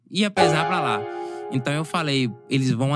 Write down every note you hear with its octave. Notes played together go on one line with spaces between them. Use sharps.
F4 G#4 D5 F#5 G5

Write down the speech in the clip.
ia pesar pra lá. Então eu falei, eles vão